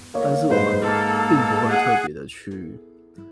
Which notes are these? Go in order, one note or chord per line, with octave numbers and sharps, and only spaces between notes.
A#3 C#5
G#2 B4 C5
A#3 A4
G#4 F#5